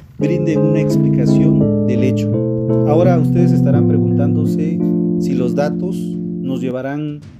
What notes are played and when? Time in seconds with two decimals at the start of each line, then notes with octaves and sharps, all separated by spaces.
0.19 D3 G#3 D4 G#4 C5
0.55 D3 G#3 D4 G#4 C5
0.90 D3 G#3 C4 E4
1.26 D3 G#3 C4 E4
1.61 A2 G#3 D4 A4 D5
1.96 A2 G#3 D4 A4 D5
2.32 B2 A3 E4 A4 C5
2.68 B2 A3 E4 A4 C5
3.03 C3 F3 B3
3.38 C3 F3 B3
3.73 A2 F3 B3 F4
4.09 A2 F3 B3 F4
4.45 F3 A3 D4 F4
4.80 F3 A3 D4 F4